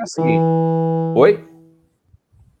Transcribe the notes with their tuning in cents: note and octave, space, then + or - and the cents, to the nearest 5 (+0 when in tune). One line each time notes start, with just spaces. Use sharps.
E3 -15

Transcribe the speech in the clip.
é a seguinte. Oi?